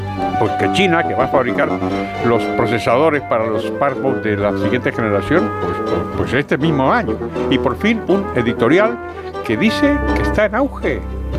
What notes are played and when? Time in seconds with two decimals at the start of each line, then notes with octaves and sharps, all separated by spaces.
0.05 G#5
0.17 F#2 G5
0.31 F#5
0.47 F#5
0.61 G2
1.03 E2
1.18 E2
1.32 F2
1.47 G2 E5
1.54 F#2
1.58 F2 E5
1.68 F#2 F5
1.80 F#2 F5
1.85 F#5
1.90 G2 F5
2.33 G#2
3.20 F5
3.40 D5
3.52 A#2 C#5
3.62 A2 C5
3.72 C5
3.84 B4
3.94 A2 A#4
4.05 G#2 B4
4.41 C5
4.48 G2 B4
4.59 C5
4.70 B4
4.81 A4
4.92 G#4
5.34 G#2
5.77 A2
6.63 A#2 G4
7.00 F#4
7.06 A2 G4
7.17 A#2 F#4
7.28 E4
7.36 B2 D#4
7.50 E4
7.63 F#4
7.78 G4
7.93 F#4
8.07 G4
8.22 G#4
8.35 C#3 G#4
8.46 C3 A#4
8.57 B2 B4
8.68 C3 F4
8.79 B2
9.14 G4
9.22 F#4
9.32 G4
9.43 G#4
9.49 D#4
9.54 D4
9.65 D4
10.01 A2
10.08 G#2